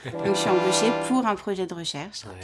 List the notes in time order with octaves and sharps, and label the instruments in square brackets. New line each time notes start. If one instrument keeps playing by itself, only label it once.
[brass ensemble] E3 G3 D4 F4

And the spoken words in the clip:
donc je suis embauchée pour un projet de recherche Ouais.